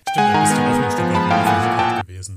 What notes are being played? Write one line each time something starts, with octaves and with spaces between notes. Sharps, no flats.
G5
G#3 F#5 G#5
D#3 G#5 A#5
B3
B3
B3
F3
G#3 A5 B5
A2 F5 G5
A#2 F#5 G#5
A#2
A#2 G5 A5